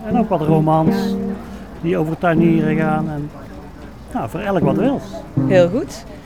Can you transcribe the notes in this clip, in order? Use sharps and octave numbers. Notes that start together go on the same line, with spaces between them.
F#3 A3
D#3 G3
G3 A#3
F#3 A3
D#3 G3
C3 D#3